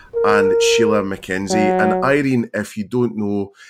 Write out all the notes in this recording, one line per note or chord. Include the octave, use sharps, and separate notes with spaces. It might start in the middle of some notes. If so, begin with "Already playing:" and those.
A#4
F#3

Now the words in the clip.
and Sheila McKenzie. And Irene, if you don't know,